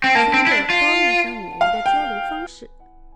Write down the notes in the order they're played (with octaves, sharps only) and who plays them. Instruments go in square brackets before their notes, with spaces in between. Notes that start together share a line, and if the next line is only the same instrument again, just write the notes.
[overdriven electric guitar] C4
[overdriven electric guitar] A#3 [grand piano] A5
[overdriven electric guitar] C4
E4
D4
F4
[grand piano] F5
G5